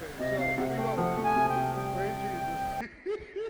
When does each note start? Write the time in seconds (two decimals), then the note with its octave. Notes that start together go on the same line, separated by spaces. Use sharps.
0.19 C3 D#5
0.38 C3 F5
0.58 C3 F#5
0.69 F#5
0.78 A3 G5
0.97 F3 F#5
1.17 A3
1.23 G#5
1.36 C3
1.49 G5
1.56 C3
1.75 G3 G5